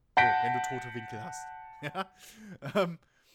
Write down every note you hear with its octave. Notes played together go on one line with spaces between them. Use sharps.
F#5 A5 G6 A#6 B6 D7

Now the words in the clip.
So, wenn du tote Winkel hast. Ja. Ähm,